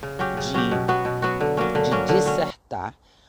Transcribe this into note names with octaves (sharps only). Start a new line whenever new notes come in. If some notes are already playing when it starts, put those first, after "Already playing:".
C#3
F#3 C#4 G4
C#3
F#3 C#4 G4
B2
F#3 B3 F#4
B2
F#3 B3 F#4
D3
F#3 A#3 C#4
D3
F#3 A#3 C#4
D3
F#3 C#4